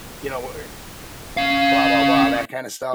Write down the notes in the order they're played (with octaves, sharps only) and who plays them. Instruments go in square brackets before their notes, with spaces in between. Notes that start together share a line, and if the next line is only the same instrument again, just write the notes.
[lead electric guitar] C#4 F5